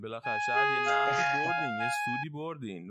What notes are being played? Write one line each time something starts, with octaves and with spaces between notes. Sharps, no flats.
G#5
G#4
F5
G#5
F5
G#5